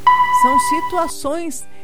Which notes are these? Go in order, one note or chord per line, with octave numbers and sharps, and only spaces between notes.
B5